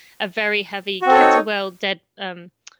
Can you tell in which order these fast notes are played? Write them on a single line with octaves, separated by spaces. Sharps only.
F#4 C4 A4 C#5 D#4